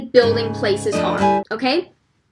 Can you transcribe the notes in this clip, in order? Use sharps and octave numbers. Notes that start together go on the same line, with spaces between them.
D2 G#2 C#3
F2 C3 F3 A3 D4 D#5
D2 G3 E4 B4 G#5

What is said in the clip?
building places are. Okay.